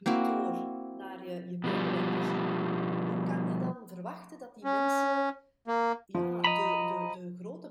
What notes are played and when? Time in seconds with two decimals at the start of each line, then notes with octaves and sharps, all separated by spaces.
0.06 A#3 C4 E4 F#4
1.64 B2 F3 G3
4.64 C#4
5.68 A#3
6.15 F3
6.44 D#5 A#5 B5